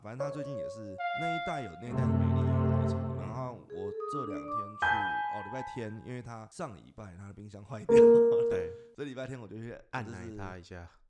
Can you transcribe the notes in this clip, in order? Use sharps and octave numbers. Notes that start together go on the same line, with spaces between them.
C#5
F5
F#2 C3 A3
G#4
A4
D#6
D4
D5
D6
G#5 A5 B5 G6
A#3